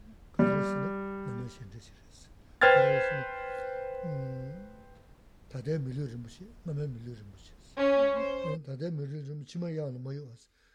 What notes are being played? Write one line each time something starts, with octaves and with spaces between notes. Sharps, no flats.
G3
B4 C5 G5 F6 G#6 A6
C#4
C5